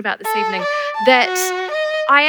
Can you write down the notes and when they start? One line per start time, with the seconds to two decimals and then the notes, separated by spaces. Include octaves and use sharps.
0.24 A4
0.62 D5
0.95 A5
1.25 F#4
1.71 D#5